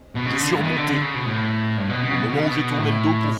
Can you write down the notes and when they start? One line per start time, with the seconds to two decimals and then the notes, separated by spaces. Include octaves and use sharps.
0.15 B2
0.25 C#3
0.38 D3
0.51 G2
0.58 A2
0.63 B2
0.76 D3
0.89 D3
1.01 C#3
1.15 B2
1.26 A2
1.77 G2
1.89 B2
2.03 C#3
2.16 B2
2.28 B2
2.35 C#3
2.42 B2
2.78 A2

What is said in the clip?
Je suis remonté. Au moment où j'ai tourné le dos pour